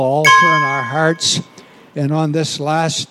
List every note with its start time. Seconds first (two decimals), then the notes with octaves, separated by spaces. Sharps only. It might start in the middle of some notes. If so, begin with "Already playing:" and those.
0.25 C6 G#6 C#7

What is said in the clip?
altar in our hearts. And on this last